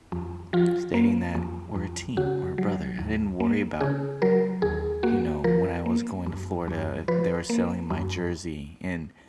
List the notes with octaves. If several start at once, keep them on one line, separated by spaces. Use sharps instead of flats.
F2
F3 F4
A#3
F2
F2
C#3 F#4
F#3
D#2
A#3
C#3 G#4
F#3 A#4
D#2 G#4
A#3 F#4
F3 A#4
A#3
F#2
F#2
F3 B4
A#3
F#2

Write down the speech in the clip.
stating that we're a team, we're a brother. I didn't worry about, you know, when I was going to Florida, they were selling my jersey and